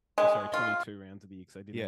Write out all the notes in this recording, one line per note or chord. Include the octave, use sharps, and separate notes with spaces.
G#3
F4